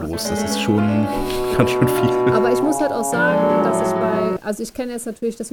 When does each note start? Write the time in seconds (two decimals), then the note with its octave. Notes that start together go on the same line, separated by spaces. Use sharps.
0.13 A3
0.25 G#3
0.37 A3
0.45 C#4
0.50 B3
0.78 F4
0.88 D4
1.03 C#4
1.12 B2 B3
1.50 A3
1.62 B3
1.79 D4
1.96 F4
2.62 C#3
3.12 D3 F3
3.28 G#3
3.37 F#3
3.50 F#3
3.62 A2
3.79 F#3
3.96 F#3
4.13 F#3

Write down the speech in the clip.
so los. Das ist schon ganz schön viel. Aber ich muss halt auch sagen, dass ich bei, also ich kenne jetzt natürlich das